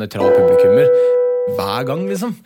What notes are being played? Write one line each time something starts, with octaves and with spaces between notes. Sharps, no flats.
B4 E5 G5